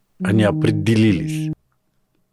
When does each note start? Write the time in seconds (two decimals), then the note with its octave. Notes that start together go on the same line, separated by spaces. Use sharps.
0.21 F#3
0.50 D#3
1.09 D#3